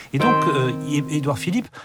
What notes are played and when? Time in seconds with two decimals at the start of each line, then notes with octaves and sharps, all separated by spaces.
0.20 D#3 C4 G5